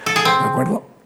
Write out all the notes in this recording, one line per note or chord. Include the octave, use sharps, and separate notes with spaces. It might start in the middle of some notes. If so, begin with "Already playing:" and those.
A4
G#4
C4